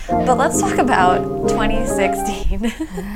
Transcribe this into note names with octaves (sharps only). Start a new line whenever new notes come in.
F2 D#3 A#3 F4 C5 F5
D#5
F5
A#4
G#2 D#3 G3 C4 F4 G#4
D#2 C#3 G3 C4 F4
C#3 G#3 D#4 G#4 A#4
C#4
C5
G3 C#4 G#4 C#5 D#5
F5
G5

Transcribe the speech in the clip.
But let's talk about 2016